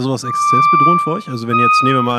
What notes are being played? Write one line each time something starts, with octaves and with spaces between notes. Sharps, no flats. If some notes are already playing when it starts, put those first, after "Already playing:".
D6
D#6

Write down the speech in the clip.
sowas existenzbedrohend für euch? Also wenn jetzt, nehmen wir mal